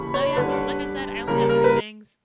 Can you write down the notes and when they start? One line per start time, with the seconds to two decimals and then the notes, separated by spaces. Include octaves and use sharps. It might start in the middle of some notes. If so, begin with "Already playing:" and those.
Already playing: C#3 E3 A#3 B5 C#6
0.14 C#5
0.37 D3 G3 C#4 B4
1.27 C#3 G3 A#3 A#4
1.49 A#4
1.64 B4